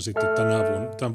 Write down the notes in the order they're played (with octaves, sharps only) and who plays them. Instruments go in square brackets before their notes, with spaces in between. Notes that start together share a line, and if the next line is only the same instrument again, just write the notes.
[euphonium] A3 [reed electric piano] A4 E5 F6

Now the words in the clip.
sitten tänä vuonna, tämän